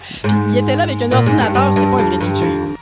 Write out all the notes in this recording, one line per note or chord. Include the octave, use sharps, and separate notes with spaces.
G#2
A#2
G#2
G2
G2
G2
F2
G2
F2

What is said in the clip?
Puis il était là avec un ordinateur. C'était pas un vrai DJ. là.